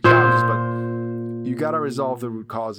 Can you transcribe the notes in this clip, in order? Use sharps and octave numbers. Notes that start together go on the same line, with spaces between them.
A#2 C5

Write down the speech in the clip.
challenges, but you got to resolve the root cause